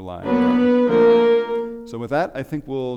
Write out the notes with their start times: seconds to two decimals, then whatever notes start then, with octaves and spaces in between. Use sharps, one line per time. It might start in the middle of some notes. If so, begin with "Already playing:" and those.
0.23 F#3 A#3 B3 D4 B4
0.88 D3 F3 A3 A#3 C4 A#4